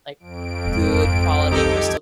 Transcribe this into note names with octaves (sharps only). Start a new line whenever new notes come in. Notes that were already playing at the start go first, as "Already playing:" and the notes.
F2 D7
E1 G#2
G#1
C2 E3 D#4 G4 A4 G#6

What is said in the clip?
like good quality crystal